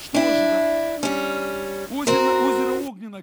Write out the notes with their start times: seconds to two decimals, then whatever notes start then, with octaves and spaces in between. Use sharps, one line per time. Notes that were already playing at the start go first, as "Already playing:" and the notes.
0.14 D4 E4
1.03 G3 C#4
2.07 C4 F#4 A#4